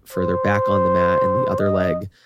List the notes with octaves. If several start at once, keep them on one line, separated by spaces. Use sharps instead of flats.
C5
D#5